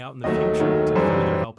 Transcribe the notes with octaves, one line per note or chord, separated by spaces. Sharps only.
D#2 D#3 F#3 A3 D#5
D#2 D#3 F#3 A3
F#2 E3 G3 C5